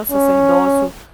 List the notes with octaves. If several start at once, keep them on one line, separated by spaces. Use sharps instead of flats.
C#4